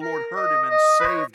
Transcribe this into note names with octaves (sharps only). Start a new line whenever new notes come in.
A#4
D#5
D#5
B4
C#5